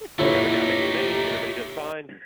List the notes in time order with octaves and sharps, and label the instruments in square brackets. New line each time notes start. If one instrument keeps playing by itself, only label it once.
[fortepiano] A#2 D3 B4 [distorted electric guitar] A3 D#4 [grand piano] E4 C#5 [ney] G4